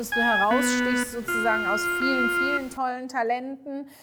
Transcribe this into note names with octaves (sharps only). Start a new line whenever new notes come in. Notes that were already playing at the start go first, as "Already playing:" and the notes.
G#5
B3
F4
F4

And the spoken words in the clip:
dass du herausstichst sozusagen aus vielen, vielen tollen Talenten.